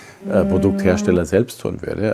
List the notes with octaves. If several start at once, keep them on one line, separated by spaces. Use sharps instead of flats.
G3
G#3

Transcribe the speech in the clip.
äh, Produkthersteller selbst tun würde.